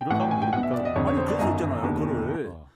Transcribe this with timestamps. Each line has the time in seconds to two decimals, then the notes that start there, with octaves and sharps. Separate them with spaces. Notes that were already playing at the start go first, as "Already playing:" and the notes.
0.01 G5
0.10 A1 A2 E3 F#5
0.21 G5
0.31 G#5
0.42 G5
0.53 B1 B2 F#5
0.63 E5
0.74 D5
0.85 D#5
0.95 F1 F2 D3 C#5
1.07 C#5
1.17 C5
1.28 D5
1.39 G1 F#2 D#3 D#5
1.82 E1 D#2 D3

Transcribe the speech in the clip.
이런 상황 모릅니까 그러면? 아니 그래서 있잖아요. 그거를 어.